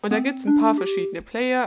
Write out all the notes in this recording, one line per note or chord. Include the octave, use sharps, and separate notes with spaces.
B3
C4
D4
G4